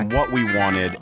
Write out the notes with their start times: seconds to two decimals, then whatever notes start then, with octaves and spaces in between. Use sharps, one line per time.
0.11 G4
0.35 E4
0.47 F4
0.60 G4
0.71 A4